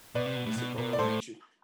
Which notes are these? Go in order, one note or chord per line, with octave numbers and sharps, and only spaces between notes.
B2 B4 D5
C3
B2
A2
B2
B2
D5
A2 A4 C5